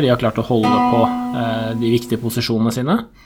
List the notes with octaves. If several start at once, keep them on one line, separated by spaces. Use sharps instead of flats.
B3 B5 C6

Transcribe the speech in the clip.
De har klart å holde på de viktige posisjonene sine.